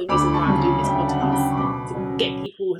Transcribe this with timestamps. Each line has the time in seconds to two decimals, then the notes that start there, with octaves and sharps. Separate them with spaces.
0.09 D2 B5 D6
0.34 A5 C#6
0.47 C#3 F#3
0.84 D2 E5 G5
1.08 F#5 A5
1.21 C#3 F#3
1.32 G5 B5
1.52 C#6
1.57 B2 B5 D6
1.94 F#3 C#4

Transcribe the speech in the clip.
the reason why I'm doing this podcast to get people